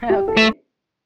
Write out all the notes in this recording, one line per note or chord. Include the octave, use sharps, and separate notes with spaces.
G4
A4
A3